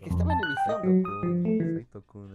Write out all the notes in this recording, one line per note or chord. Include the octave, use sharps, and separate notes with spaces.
F2
A5
F#6
G5
D#5
F#3
D#6
F3
A3
E3